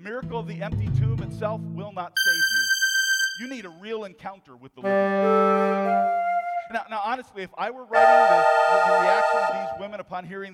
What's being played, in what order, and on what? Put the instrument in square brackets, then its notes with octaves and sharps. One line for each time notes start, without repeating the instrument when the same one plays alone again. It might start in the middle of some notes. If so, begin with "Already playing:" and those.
[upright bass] E3
G#2
G#1 C3
A2 E3
[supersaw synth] G6
[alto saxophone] G3 [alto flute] D5
[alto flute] A4
F5
[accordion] A#4 D#5 A5 [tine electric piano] E5 G5 A6